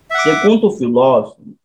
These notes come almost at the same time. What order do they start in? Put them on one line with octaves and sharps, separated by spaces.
E5 F#5 D6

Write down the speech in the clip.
Segundo o filósofo,